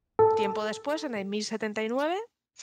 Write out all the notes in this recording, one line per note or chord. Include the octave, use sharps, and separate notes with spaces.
A4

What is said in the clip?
Tiempo después, en el 1079,